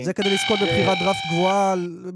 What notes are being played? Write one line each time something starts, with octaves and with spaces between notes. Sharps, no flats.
F#5 G5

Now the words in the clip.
זה כדי לזכות בבחירת דראפט גבוהה